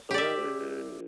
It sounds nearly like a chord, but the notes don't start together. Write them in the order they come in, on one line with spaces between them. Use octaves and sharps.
G4 D5 E5